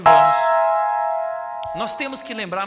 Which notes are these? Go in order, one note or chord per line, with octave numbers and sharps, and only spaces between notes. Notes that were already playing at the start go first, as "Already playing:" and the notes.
E5 F5 G#5 A#5 C6 E6